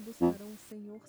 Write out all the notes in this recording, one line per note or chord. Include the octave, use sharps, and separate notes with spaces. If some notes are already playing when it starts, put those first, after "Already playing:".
F2